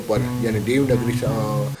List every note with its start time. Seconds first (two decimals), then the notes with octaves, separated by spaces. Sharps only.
0.16 B2
0.53 A2
0.90 B2
1.26 C#3